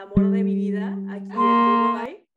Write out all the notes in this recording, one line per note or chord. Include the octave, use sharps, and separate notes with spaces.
G3
A#3 C6